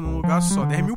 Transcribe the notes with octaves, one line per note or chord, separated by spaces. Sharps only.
C2
F3
G3
D3